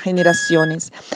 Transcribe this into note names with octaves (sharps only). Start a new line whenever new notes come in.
G#6